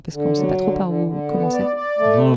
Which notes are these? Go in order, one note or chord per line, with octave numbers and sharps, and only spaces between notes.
D3
F#3
D3
D3
D3
B3
D5
D5
A3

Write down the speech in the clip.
Parce qu'on ne sait pas trop par où commencer? Non,